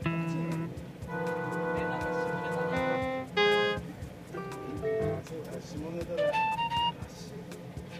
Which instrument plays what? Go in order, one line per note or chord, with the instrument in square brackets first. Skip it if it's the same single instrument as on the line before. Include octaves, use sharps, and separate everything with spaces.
[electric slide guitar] E3
[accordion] D#3 F3 B4
[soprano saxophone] C4
[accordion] G#3 C5 [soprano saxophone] G#4
[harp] G4 D6
[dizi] A4 [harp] E5 A#6 C#7
[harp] G1 D#3
[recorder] D5
A5
A#5
A#5